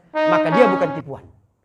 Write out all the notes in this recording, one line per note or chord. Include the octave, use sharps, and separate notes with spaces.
D#4
C#4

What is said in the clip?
Maka dia bukan tipuan.